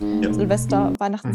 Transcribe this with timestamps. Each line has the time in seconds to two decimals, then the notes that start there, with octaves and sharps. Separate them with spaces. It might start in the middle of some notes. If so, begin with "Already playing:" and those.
Already playing: G#2
0.12 A3
0.30 B2
0.51 B2
0.69 F#2 C#4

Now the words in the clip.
Ja. Silvester, Weihnachten, Mhm.